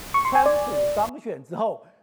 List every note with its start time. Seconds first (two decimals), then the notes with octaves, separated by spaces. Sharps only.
0.14 C#6
0.25 C6
0.35 G#5
0.46 D5